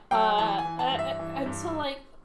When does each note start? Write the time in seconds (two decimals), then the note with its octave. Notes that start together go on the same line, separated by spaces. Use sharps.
0.11 F#3 G5
0.38 E3 A5
0.58 G#5
0.65 E3
0.79 A5
0.92 G2
0.99 E5
1.19 E3
1.46 G2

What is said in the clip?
Uh, uh, and so like